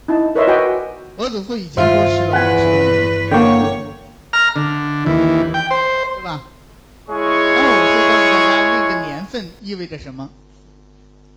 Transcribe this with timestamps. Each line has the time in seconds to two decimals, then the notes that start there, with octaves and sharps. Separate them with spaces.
0.08 D#4 E4 A5
0.35 A#4 B4 C#5 D#5 E5 C6
0.47 F#4 B4 D5 D#5 G5 G#5
1.77 G2 D#3 E3 F4 C5 E5 F5
2.33 E2 B4 F#5 G#5
3.31 D3 A#3 C#5 G5 C#6
4.33 A#5 F6
4.56 D3
5.06 D#2 E3
5.54 G5
5.71 C5
7.09 G#3 E4 G#4 C#5 C#6